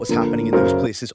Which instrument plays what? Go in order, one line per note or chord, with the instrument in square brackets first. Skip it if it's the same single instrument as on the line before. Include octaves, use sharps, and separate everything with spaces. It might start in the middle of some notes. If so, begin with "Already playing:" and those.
Already playing: [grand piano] B4
D3 F3 A#3
F#2 C#3 F#3 A#4 C5